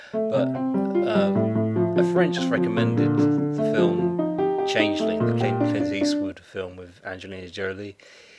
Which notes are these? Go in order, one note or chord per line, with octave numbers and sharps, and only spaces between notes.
A3
C3
C4
G3
F4
G3
A2
A2
F3
F3
F3
C4
F3
A#2
D3
D3
D3
A3
F3
F3
D#4
G4
G4
D#4
A3
A#2
G4
D4
D4
D4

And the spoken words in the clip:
but uh, a friend just recommended the film Changeling, the Clint, Eastwood film with Angelina Jolie,